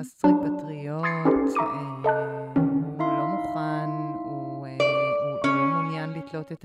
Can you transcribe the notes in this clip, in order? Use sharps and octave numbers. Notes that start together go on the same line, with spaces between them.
F#3 D4
C6 D#6 G#6 A6 C7 C#7
C#4 D#4 G4 A4 B4
E5 A#5 C#6 D6 D#7
A4 D#5 A5 F#6
D#3 E3 C#4
D#4 E4 E5 F5 C6
D5
C#4